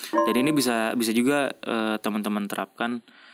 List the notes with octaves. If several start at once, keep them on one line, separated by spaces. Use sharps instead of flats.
E4 D5 C6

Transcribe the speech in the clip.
Dan ini bisa bisa juga uh, teman-teman terapkan